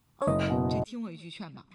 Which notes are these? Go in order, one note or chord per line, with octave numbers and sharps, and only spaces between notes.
C#5
F#1 D#5
B2